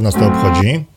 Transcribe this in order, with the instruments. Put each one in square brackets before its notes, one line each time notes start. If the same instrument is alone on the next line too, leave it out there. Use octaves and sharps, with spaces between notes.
[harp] C#3 F#3 A3 C#4 [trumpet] C4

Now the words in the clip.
nas to obchodzi.